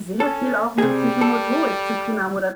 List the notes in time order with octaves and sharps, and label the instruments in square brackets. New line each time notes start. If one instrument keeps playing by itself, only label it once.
[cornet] C#4 [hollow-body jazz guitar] A4
[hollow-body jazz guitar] C3 G#4 [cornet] G3
[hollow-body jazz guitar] A4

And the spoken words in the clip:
sehr viel auch mit Psychomotorik zu tun haben oder